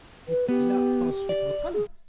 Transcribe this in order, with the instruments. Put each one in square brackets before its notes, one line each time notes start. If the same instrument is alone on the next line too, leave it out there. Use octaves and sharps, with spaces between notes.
[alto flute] B4
[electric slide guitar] B3 [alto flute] G4
[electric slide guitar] D5
[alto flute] G#4